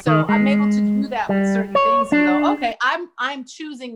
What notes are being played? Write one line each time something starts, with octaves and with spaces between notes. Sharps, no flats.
D#3
G#3
G3
C#5
D4